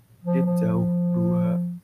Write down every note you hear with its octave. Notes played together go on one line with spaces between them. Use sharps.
F3
F3